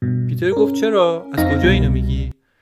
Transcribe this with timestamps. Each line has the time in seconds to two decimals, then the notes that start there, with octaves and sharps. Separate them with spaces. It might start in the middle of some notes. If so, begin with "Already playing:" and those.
0.02 G2 B2
0.52 C#4 A#4
1.37 F2 C4 D#4 F5 A#6
1.63 C2 B2 G3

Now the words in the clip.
پیتر گفت چرا؟ از کجا اینو میگی؟